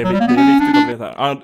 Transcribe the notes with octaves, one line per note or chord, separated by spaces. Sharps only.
F#3
G3
A#3
B3
C#4
D4
D4